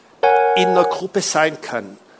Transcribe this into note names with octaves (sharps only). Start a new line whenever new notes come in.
A#4 C#5 F#5 G#5